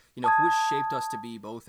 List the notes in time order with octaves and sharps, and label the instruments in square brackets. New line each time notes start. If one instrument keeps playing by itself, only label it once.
[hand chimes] A5 D#6 G#6